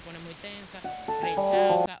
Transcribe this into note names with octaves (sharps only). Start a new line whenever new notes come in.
F#5
A4
G#5
G3
F#4
F3